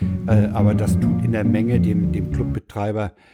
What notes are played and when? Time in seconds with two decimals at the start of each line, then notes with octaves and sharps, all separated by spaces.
0.01 F#2 F#3
0.30 G#2 G#3
0.59 G#2 G#3
0.73 G2 G3
0.87 F2 F3
1.01 A#2 A#3
1.45 A#2 A#3
1.74 F2 F3
2.03 D2 D3
2.32 C#2 C#3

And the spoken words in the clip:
Äh, aber das tut in der Menge dem, dem Clubbetreiber